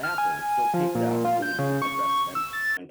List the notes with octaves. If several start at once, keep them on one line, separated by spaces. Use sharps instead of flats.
F6
G#5
F3
A#2
F4
G6
C#3
C#6
E6
A6